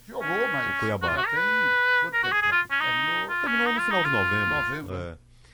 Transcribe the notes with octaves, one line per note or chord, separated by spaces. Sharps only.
C#4
F#4
F4
F#4
A#4
B4
A#4
F#4
G#4
G#4
F4
C#4
D#4
F4
C#4
D#4
F4
D#4
F4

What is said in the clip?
Jogou, mas O Cuiabá. já tem quanto tempo já? Terminou. Terminou no final de novembro. Novembro, É.